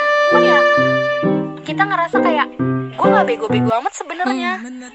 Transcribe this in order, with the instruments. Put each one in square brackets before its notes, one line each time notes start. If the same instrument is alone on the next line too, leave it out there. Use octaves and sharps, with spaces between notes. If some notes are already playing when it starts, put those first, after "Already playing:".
Already playing: [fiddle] D5
[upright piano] F3 B3 F4 C5
C3
D#3 G3 C4
D#3
B3 D#4 G4 C5
C3
G3 D4 G4 C5
B2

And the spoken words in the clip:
Cuman ya kita ngerasa kayak gue nggak bego-bego amat sebenarnya Hmm, bener.